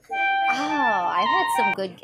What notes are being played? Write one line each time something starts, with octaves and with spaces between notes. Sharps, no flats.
G5
A5
C6
A#5
G5